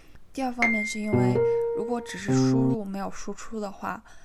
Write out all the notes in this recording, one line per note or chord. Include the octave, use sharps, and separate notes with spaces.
C7
B2
A#4
C3